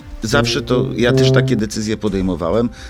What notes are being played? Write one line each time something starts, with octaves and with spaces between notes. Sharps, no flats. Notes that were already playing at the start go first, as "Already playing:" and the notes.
A#2
C3
C3